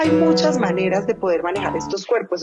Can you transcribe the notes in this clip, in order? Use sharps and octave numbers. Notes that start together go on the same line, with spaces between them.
E3 F#3
D2